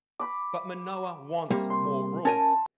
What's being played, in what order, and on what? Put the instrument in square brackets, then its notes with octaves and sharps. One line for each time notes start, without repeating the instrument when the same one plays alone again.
[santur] B5 D6
[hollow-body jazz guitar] C3 G3 A#3
[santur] C6
[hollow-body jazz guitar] C#4 A#4 G#5 [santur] A5